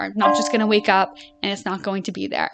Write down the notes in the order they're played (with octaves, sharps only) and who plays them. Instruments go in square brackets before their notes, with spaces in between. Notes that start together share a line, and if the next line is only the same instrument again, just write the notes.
[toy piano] D4 D5 F5 F#5 A5 C6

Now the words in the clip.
I'm not just going to wake up and it's not going to be there.